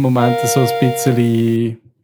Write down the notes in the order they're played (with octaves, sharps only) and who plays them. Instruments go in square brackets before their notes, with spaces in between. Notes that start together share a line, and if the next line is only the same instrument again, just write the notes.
[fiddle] A#4 F5